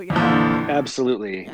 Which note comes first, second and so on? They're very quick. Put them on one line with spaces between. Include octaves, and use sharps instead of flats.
F2 E3 F3 A#2 D3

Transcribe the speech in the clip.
Yeah. absolutely Yeah.